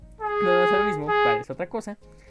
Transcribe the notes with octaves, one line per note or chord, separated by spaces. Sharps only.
G#4
G#4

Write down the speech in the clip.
vamos a lo mismo, parece otra cosa.